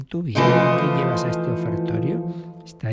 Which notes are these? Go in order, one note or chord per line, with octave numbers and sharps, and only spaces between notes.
E3 F3 A3 C5 D#5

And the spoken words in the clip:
tu vida. ¿Qué llevas a este ofertorio? Está